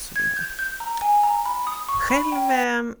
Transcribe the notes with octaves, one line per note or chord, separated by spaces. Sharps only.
G#6
G6
G6
A#5
G#5
A#5
B5
D#6
C#6
B5
G5